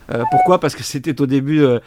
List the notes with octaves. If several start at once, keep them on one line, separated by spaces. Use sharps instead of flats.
A#4
A5
F#5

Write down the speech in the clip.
pourquoi? Parce que c'était au début